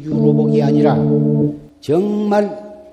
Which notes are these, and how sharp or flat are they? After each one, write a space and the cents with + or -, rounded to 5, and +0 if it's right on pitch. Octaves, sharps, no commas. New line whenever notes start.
D3 +5 A3 +20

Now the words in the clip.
유루복이 아니라 정말